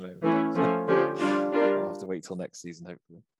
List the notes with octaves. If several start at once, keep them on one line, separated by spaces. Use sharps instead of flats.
E3 A3 C#4 E4
F3 A3 C#4
D3 F3 C#4 G4
G3 D4 F4
G3 D4 F4 A#4